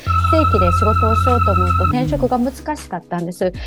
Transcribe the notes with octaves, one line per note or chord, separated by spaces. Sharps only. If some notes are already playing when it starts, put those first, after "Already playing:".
F2 E6